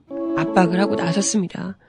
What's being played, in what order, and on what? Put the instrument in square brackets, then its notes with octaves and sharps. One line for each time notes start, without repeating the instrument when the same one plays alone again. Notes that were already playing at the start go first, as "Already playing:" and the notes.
[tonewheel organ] C#4 [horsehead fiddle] E4
[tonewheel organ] C#4
A3
A3
C#4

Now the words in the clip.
압박을 하고 나섰습니다.